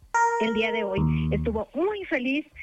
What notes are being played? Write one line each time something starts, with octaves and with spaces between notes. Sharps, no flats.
A#4
D#2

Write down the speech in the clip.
el día de hoy estuvo muy feliz